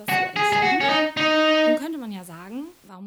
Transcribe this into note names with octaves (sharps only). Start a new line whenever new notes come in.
F#4
G#4
G#4
F#4
C#4
D#4
D#4